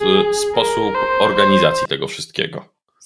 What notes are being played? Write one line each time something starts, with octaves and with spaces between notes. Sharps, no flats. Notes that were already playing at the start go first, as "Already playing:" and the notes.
Already playing: G#4
A#4
C5
C5